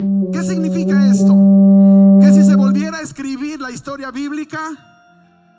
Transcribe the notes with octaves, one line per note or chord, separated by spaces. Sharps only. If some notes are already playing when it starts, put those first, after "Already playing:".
Already playing: G3
F#3
G3
G3